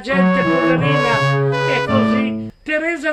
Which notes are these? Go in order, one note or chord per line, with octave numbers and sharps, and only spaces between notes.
F#3 C#5
E3
D3 C#5
C#3
B4
A2 D5